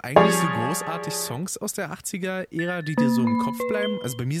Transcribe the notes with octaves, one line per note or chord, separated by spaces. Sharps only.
F3 G3 G#4 C#5 D5
A6
A#3
B5
B4
G7